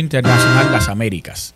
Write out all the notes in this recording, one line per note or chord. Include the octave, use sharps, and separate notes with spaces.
B2 F#3 D#4 E4 G4 C5 F6